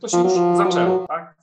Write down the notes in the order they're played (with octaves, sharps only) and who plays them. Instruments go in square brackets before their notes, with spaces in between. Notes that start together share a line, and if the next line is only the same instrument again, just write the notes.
[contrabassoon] F3
F#3
F3
F#3
F3
F#3